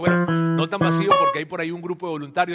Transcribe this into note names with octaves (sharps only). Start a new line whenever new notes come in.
F3
E3
E3
C#5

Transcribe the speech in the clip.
Bueno, no tan vacío porque hay por ahí un grupo de voluntarios.